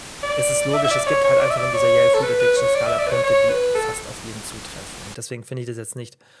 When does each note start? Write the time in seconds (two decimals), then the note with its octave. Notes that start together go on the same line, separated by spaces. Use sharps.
0.23 D5
0.74 E5
0.84 E5
0.91 D5
1.07 C#5
1.24 C#5
1.40 D5
1.50 E5
1.58 D5
1.74 C#5
2.14 A4
2.23 B4
2.40 B4
2.57 C#5
2.74 D5
2.86 E5
2.99 D5
3.07 B4
3.11 C#5
3.24 C#5
3.49 B4
3.75 A4